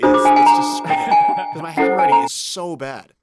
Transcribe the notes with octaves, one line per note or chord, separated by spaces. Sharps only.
D4 F4 G#4 C5 D#6
D6
G#5
G#5
A#5
G5
G#5
C#4 E4 A4 C5 F#5
G#5
A#5